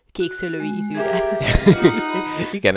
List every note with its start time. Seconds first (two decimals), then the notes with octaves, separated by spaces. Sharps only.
0.20 F#4
0.60 G#3
0.95 G4 G#4 A#4 E5
1.40 B4 D#5 F5
1.71 D#4 F4 F#5
2.07 D#5 B5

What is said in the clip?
kékszőlői ízűre? Igen,